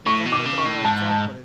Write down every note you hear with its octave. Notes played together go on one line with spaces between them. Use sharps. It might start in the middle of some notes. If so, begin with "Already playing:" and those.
A2 C#6
B2
D6
C#3
C#6
A2
G#2 A5